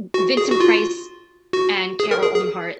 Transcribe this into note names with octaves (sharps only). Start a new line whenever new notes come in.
F#4
G#4
F#4
F4
F#4
G#4
A#4
G#4
G#4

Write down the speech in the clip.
Vincent Price and Carol Ohmart.